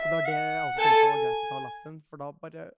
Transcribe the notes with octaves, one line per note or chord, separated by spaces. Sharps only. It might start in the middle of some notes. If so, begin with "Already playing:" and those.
Already playing: E5
F#5
A4 G#5